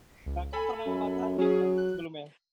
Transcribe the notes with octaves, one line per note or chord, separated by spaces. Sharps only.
C#2
A4 G#5 B5
F#2
F#3 C#4 G#4
F#6